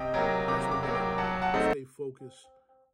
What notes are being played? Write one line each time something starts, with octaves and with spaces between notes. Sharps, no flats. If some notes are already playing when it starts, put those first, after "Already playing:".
Already playing: C3 D#5 G5
F#3 A#3 G5 A#5
C3 A#5 D6
A#5 D6
F#3 A#3
G5 A#5
F#3 F#5 A5
F#5 A5
A3 C4 D#4